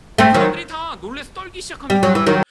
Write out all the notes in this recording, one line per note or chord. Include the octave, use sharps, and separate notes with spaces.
A3 C4
D#3 F#3
G3
F#3
E3
D#3 F#3